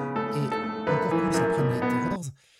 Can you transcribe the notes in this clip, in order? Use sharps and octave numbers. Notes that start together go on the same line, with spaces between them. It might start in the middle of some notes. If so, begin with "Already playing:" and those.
Already playing: C#3 B3
A3 A4
A3
A4
A3
F#2 B4
E3
F#2
B2
B3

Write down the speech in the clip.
et encore plus après Night Terrors,